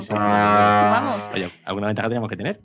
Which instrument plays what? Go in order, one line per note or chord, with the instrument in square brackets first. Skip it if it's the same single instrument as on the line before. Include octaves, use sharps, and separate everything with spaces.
[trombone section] G#2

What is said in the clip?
sí, sí, desde luego. Vamos. Oye, ¿alguna ventaja tenemos que tener?